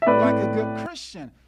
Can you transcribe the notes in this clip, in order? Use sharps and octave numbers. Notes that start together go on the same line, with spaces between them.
E5
A2 B4 D5
A2